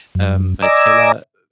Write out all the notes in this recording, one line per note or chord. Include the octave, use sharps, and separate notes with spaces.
F#2
D5 D#5 G#5 A#5 D6 E6